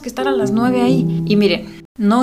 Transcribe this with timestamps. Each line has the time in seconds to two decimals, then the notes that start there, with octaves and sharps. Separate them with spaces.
0.19 G4
0.41 C3
0.65 G3
0.87 E3